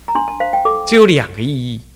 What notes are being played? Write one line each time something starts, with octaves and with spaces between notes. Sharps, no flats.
A#5
D4 C6
A5
C5 F5
G5
A4 D6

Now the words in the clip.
这有两个意义。